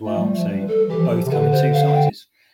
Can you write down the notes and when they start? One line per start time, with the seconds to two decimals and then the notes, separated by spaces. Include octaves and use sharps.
0.05 A3 F4
0.15 F3
0.21 G3
0.37 F3
0.47 B4
0.52 G3
0.67 A4
0.88 E3 G4
1.00 F3
1.26 C3
1.31 D3 B4
1.52 C5
1.73 F5
1.87 F5
1.93 G5